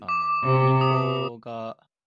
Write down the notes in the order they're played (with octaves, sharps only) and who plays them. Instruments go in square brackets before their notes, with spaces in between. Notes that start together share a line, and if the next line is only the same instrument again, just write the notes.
[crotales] D6
[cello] C3
[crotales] D#6